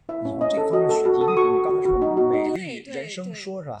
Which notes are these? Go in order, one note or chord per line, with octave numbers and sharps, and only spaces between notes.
E4 E5
C#4
C#4 D#5
A4
F#4 D#5
A4
F#4
A4
D#6
F#4 C#6
F#4
F#4
F#4
D#4
F#4
D#4